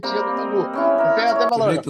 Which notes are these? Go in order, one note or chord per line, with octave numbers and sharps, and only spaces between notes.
G3 A#3 C4
D#5
B3 C#4 E4
A#4 E5
C#5 C#6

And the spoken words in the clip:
tinha do Lulu. Você até falou,